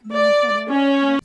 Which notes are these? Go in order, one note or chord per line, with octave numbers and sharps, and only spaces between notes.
D5
C#4